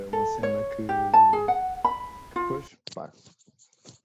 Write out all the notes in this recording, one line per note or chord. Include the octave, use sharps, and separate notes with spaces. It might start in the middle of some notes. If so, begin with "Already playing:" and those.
A4
C#5
G4
A5
G#4
F#5
B5
F4